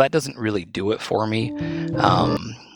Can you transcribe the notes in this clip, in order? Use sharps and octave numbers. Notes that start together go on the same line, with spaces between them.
D4
E3
C3 E3 D#4 C5
B2
G#3 A#3 D4 G#4 C#5 D5